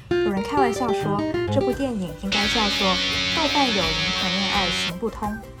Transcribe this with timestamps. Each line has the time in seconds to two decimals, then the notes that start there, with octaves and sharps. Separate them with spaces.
0.11 F4
0.37 A#4
0.57 G4
0.76 D5
0.88 G4
1.03 D#3
1.19 D#4
1.34 F4
1.47 G#2
1.61 G4
2.32 F#3 C#4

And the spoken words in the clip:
有人开玩笑说这部电影应该叫做《豆瓣有灵谈恋爱行不通》。